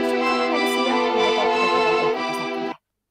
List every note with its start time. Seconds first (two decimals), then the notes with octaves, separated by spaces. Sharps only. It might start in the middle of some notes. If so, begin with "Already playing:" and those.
Already playing: B3 E4 G4
0.19 C6 E6
0.52 B5 D6
0.84 B3 F4 A4
1.18 B5 D6
1.50 C6 E6
2.16 B3 E4 G4 B5 D6